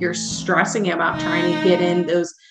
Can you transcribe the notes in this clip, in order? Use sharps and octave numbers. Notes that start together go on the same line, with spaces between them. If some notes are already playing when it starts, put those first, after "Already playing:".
Already playing: A2 E3 A3
E3 G#3 C4
C3 E3 A3 D#4